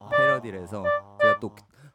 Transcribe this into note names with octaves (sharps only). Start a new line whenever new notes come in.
D5
D5
D5